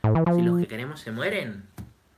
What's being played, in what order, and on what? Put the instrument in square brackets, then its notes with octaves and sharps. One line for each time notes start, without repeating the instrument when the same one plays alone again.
[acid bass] A2
E3
F3